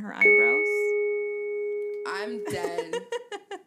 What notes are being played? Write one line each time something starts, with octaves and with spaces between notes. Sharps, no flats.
G#4 C#7